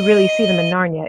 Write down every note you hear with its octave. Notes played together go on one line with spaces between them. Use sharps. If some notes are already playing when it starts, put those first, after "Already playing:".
Already playing: D#5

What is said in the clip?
really see them in Narnia,